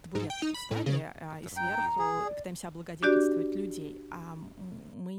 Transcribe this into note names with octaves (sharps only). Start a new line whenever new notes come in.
G#2
G5
D#4
B5
A2
C#3
G5 A#5
A#5
G#4
D5
D4 F#4 G4 D5